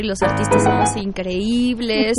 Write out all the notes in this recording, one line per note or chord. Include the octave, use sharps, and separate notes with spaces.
G#1 D5
G#2 E3 B3 B4
F#5
G#5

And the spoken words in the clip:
y los artistas somos increíbles